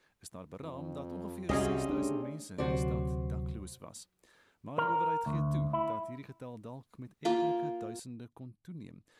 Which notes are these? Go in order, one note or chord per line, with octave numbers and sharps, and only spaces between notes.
F2
C2 G3 C4 C#4 D#4 F#4 G#4 D#5
A3 D4
D2 C3 F#3 F#4 C5 D5
A#4
D2
E4
A#3 F4